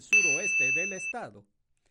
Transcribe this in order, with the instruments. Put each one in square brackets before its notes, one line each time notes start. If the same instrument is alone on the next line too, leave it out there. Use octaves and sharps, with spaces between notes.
[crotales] E7